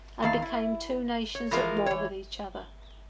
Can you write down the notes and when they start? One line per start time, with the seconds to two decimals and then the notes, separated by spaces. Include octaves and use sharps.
0.23 E2 D#3 F5
0.42 E4
1.35 C#5
1.51 E3 F3 G#3 F4 A#4
1.86 E3 C#5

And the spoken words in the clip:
and became two nations at war with each other